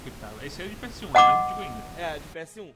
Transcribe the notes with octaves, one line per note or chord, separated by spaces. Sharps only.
D#5 F#5 C6 D6